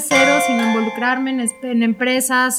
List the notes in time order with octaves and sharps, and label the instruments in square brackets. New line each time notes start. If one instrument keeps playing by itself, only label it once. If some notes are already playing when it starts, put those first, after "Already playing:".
[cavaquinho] F#4 F5 F#5 [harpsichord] C5 D6
[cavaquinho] G#5 A5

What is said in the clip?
cero, sino involucrarme en, empresas,